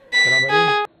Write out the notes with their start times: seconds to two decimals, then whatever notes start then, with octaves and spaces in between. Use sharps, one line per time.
0.13 B6
0.50 G#4